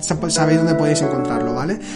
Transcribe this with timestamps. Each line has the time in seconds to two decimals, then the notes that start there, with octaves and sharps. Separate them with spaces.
0.19 A3
0.36 E4 B4 E5
0.52 A3
0.69 E4 B4 E5
0.86 D4
1.02 F#4 A4 C#5 F#5
1.18 D4
1.36 F#4 A4 C#5 F#5